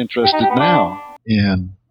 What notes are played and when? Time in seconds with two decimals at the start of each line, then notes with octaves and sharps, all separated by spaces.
0.24 G4
0.33 D#4
0.42 G4
0.51 B3
0.60 D4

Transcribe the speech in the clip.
interested now in